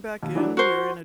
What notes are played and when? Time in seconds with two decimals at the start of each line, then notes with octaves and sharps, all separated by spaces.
0.23 D#2
0.35 E3 F#3 D4
0.57 F#4 A#4 C5